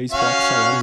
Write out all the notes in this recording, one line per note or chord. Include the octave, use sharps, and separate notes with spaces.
C#4 F#4 F5